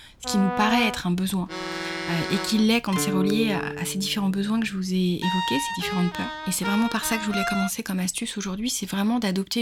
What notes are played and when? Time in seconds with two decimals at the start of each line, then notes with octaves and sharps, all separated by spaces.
0.25 B3
1.49 E3 F#3
2.92 D3 C6
5.22 A#5
5.81 G#4
6.13 D#4
6.62 A#4
7.01 D#4
7.32 F5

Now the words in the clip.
qui nous paraît être un besoin, euh, et qui l'est quand c'est relié à, ces différents besoins que je vous ai évoqués, ces différentes peurs. Et c'est vraiment par ça que je voulais commencer comme astuce aujourd'hui, c'est vraiment d'adopter